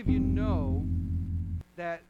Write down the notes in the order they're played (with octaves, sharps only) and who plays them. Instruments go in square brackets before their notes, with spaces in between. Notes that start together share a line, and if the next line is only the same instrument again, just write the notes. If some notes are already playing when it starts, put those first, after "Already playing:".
[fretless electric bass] F1 E2 G#2 C4